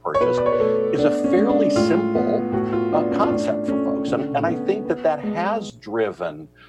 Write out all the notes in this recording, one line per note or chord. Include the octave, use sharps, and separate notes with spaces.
C#5
B2 B4
D5
C#5
B4
A3 A4
B3 D4
C#4
G#3
D4
A2 F4
B3
A2 F#4
F4
B3 D4
C#4
F4
A2 D4
A3 C#4
D3
B3
B3
G#3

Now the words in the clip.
purchased is a fairly simple uh, concept for folks. And, mm-hmm. and I mm-hmm. think that that has driven